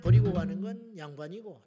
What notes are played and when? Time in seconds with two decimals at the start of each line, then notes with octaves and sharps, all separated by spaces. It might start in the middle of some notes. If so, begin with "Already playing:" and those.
0.05 A#2
0.15 D4
0.25 E3
0.35 G3